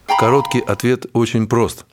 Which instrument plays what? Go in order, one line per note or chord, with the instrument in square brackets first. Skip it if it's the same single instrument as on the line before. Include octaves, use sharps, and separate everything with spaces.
[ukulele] F5 G5 A#5 B5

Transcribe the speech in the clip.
Короткий ответ очень прост.